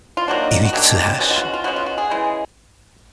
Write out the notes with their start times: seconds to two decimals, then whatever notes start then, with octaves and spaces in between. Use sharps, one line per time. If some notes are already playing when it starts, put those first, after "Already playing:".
0.17 F4
0.28 D#3 F#3 A#3 D4 F#4
0.65 F#4
0.73 D#3 F#3 A#3 D4 G4
1.19 B2 G#3 C#4 F#4
1.31 F#4
1.36 F4
1.41 F#4
1.53 F4
1.64 B2 G#3 C#4 F#4
1.76 F4
1.86 F#4
1.98 G#4
2.10 C#3 E3 G#3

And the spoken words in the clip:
ewig zu herrschen.